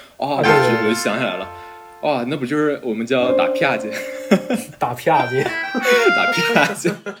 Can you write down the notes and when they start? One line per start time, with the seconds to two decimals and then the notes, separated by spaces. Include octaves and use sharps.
0.43 F4 A4 G5
3.20 C#4 D4 C5
5.13 G5
5.47 E4
5.63 G5
5.81 F#4
5.98 F5
6.33 A#4
6.54 B4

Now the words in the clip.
候，啊，我就我就想起来了。哇，那不就是我们叫打啪叽，打啪叽，打啪叽，